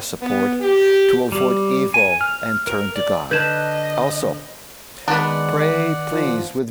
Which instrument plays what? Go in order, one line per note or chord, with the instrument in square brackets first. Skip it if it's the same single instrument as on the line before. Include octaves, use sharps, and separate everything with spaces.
[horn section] B3
G4
[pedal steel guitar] G3
G#5
F6
A#4
D5
[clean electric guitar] D3 [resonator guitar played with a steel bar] B4 A5 [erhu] D#5 [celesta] G6 G#6 E7
[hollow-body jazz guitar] D#3 [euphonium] G#3 [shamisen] B3 D4 [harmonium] D5 F#5
[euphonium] F3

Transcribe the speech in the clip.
support to avoid evil and turn to God. Also, pray, please, with